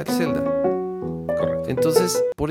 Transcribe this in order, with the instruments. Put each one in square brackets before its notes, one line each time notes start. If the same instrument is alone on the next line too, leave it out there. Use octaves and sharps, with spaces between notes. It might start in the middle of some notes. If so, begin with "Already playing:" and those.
[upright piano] B3
E2 C#4
C#4
F#3 F#4
E2
D5
E2 C#5
B2 B4
A4
B4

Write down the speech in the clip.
el Zelda. Correcto. Entonces, por